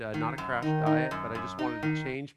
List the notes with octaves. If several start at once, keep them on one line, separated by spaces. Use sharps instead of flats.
D#3
F#2
D#3 D#4
D#4
F#2
F#2
D#4
D#3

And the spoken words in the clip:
uh, not a crash diet, but I just wanted to change